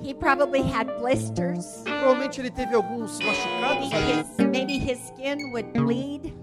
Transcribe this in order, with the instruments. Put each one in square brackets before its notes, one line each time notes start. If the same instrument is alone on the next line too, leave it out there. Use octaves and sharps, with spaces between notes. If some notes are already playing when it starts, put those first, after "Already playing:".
[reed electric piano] F4
C4
D5
A2
F3
[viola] D4
[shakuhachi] G5
D4
[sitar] F#2 F#3 G#4 [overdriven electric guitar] B4
[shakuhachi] F4
[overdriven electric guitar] D#3 [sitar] B3 G#4 [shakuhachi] A#4
[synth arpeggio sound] G3 A#3 C#4
D#7
C#7
C#3 A#3